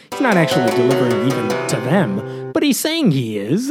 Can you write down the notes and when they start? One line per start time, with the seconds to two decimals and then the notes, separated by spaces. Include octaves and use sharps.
0.12 G3 B3
0.32 A3 C4
0.51 F#3 A3
0.68 G3
0.71 F#3 A3
0.91 D#3 F#3
1.11 B2
1.30 B2 D#3
1.50 C3 E3
1.70 C3